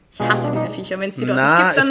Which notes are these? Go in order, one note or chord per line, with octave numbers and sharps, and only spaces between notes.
B2 G#3 D4 F4 G#4
G4
D4 D5
D#4 D#5